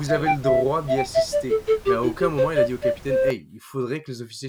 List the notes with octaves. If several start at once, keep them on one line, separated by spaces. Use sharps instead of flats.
E5
G5
E5
E5
G5
E5
D5
A4
A4
G4
E4
G4
C5
D5
D5
C5